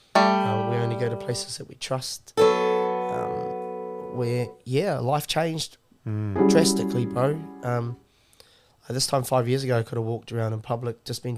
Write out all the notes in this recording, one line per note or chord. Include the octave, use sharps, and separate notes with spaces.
G3 A3
F#3 B3 A4
F#3 G3 C#4 E4 G#4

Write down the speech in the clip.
Um, we only go to places that we trust. Um, where yeah, life changed drastically, bro. Um, at this time five years ago, I could have walked around in public, just been